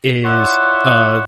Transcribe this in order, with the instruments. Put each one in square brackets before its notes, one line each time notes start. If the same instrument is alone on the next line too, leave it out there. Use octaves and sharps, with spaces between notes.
[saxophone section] E4 F4 C#5 D5 E5 F#5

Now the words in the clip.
is uh